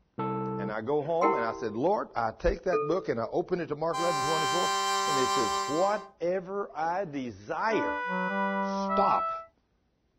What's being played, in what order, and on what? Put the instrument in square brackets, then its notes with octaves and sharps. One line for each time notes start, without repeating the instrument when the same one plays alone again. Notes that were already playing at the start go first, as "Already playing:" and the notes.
[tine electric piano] C2 A4
[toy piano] E4 G4 A#4 F#5 G5 C6
A4
[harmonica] G3 G5 C6
[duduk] D4 [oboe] B4
[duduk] F#3
G3
[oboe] E5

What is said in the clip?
And I go home and I said, Lord, I take that book and I open it to Mark 11, 24, and it says, whatever I desire, stop.